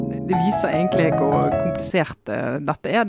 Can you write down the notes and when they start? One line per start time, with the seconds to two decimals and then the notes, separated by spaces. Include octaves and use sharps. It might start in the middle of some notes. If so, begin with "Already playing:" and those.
Already playing: D#2 C#3 E3 G#3
0.33 F#5 A5
0.52 E5 G#5
0.73 D#5 F#5
0.92 E1 E2 C#3 E3 C#5 E5
1.12 D#5 F#5
1.32 D#5 F#5
1.51 C#5 E5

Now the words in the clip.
Det viser egentlig hvor komplisert eh, dette er.